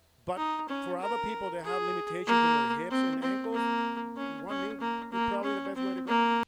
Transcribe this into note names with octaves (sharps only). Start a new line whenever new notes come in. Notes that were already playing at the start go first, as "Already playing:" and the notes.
D#4
C#4
A#4
G#4
A#3
C4
C4
A#3
C#4
C#4
A#3
A#3
C#4
C4
A#3